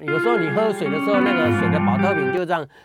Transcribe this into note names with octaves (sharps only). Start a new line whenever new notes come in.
F4
G#4
G3
C#4
B3
F4
G#2
F3
G3
G4
G4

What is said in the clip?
有时候你喝水的时候，那个水的保特瓶就这样